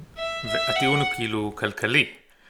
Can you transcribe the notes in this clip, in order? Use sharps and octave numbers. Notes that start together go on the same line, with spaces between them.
E5
E5
F#5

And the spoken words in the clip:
והטיעון הוא כאילו כלכלי.